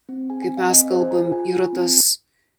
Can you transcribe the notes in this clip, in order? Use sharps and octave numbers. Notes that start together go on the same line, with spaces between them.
C4
G#4 G#5
G#5
C4
F5
C4 D#5
D#5
G#4 C5
G#5
F4 A#5
F4 G#5
F4
C4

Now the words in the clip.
kaip mes kalbam, yra tas